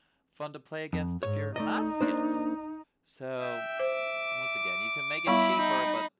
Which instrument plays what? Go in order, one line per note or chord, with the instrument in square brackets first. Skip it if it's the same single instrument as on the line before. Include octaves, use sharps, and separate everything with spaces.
[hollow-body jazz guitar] F2
[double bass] G#2 [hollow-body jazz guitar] C#5
[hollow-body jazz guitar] A3 D5 D#5 [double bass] D#4
[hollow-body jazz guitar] A#3 D4 C5
[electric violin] E5 [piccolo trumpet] G5
[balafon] C5 [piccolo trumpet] D6
[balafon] G3 B3 C#6 [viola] E4 E5 [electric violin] B5
[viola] D#4 [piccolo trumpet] G5